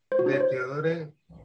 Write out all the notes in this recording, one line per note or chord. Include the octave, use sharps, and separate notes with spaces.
C5
F#4
D4
C#5
C5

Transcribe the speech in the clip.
de Theodore